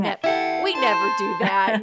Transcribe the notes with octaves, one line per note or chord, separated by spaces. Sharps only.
E4 G4 A4 E5 F#5
C5 A5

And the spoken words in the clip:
we that ne- we never do that.